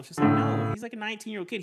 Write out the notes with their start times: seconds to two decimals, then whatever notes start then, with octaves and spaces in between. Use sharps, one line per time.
0.18 D3
0.22 A2 C#3